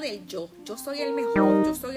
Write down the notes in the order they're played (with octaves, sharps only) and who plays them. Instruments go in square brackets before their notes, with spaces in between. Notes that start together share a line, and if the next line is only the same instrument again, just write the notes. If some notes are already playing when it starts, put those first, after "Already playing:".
[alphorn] A#4
[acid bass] G3 [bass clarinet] D#4